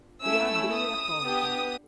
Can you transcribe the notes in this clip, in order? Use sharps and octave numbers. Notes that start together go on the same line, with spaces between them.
A3 C#4 E4 E6
D#6
B3 D4 G4